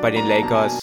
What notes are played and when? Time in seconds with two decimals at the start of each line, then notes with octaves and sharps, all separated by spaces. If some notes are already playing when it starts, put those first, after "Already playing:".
Already playing: F#3 D4
0.16 A#3 A#5
0.29 A5
0.42 B2 A5
0.55 G#5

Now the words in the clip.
bei den Lakers